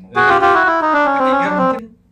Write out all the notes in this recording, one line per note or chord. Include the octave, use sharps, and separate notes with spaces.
F#4 G#4
F4 G4
F4 G4
E4 F#4
E4
D#4
D4
C#4
C4
C#4
D4
C4